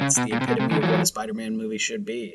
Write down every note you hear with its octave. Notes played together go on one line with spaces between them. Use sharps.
C#3
B2
A#2
C3
B2
C3
D3 E3
E3 F#3